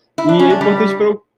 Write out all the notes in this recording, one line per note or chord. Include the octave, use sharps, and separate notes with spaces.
E4
D4
C#4
D4
G3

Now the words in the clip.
E é importante para eu